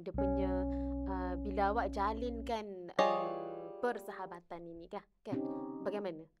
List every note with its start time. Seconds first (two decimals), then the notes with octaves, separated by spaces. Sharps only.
0.14 B1 C#4
2.99 G3 F4 G#4 C#5 D#5
5.32 C4 C#4 D#4 G4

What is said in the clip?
Dia punya uh, bila awak jalinkan uh, persahabatan ini kah, kan? Bagaimana?